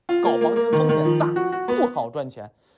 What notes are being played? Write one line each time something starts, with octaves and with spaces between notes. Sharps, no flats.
F4
A#3
A#3
A#3
D#3
D#3
F3
F3
F#4
F#4
B3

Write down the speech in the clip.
搞黄金风险大，不好赚钱，